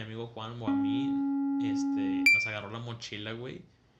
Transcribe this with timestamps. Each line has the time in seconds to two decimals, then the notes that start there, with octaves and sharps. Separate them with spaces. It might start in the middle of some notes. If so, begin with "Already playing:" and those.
0.67 C#4
2.26 D7